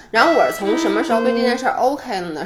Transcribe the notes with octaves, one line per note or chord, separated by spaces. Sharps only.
E5
D#4 E4
A#3 C5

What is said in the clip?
然后我是从什么时候对这件事儿 OK 了呢？